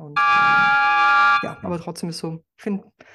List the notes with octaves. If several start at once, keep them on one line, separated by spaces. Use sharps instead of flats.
G#5 D6 F6